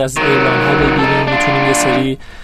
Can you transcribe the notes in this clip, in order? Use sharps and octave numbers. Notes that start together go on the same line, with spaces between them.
D#3 F#3
D#4 A4
D4 F4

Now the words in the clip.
از airline ها بگیریم می‌تونیم یه سری